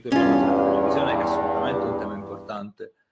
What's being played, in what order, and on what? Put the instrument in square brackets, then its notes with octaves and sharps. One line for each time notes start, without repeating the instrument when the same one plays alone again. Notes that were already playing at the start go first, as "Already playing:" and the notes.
[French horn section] E2 G2 [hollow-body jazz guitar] C#4 F4